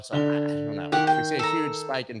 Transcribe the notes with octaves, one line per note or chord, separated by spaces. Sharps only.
D3 G7
D#3 G4 F#5
G5
A4 A#5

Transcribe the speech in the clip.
So I, I don't know. If we see a huge spike in